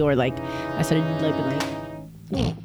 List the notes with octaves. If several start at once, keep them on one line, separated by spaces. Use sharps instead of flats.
C#3 E3 C#4 D#4